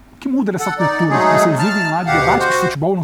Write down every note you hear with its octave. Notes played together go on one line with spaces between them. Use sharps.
A4 F#5
D#4 D5
F#3 G#3 A3 D#4 G#4
A5 F6
D2 B2 G4 F5 F#5
F#4 C5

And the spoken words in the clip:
O que muda dessa cultura, do que vocês vivem lá de debate de futebol, não